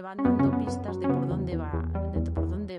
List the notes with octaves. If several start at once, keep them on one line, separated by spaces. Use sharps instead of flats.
C#4
F#2 B3
C#3 C#4
F#2
B3
F#2 B3
F#3
C#4
C#3 B3
E2
E2
E2
G3
E2
E2